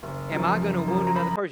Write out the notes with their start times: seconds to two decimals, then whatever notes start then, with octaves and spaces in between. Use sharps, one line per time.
0.03 F#1
0.31 F#2 F3
0.59 F#1
0.88 F#2 F3
1.07 A#5
1.16 B5